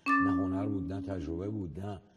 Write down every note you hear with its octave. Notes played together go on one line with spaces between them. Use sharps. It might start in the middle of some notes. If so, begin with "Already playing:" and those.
C#4 D6 A6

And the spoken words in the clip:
نه هنر بود نه تجربه بود نه